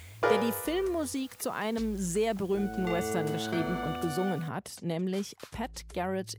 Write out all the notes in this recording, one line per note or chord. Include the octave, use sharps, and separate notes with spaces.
F4 G#4 A#4 B4 D5
A2 F#5
A4
B3 F4 B4 D5 F#5